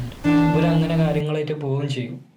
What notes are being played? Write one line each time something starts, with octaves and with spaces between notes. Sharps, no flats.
E3 D4
E3